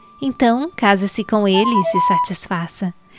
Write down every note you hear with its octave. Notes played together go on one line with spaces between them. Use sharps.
A5
C6
B5
E5
B5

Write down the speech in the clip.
Então, case-se com ele e se satisfaça.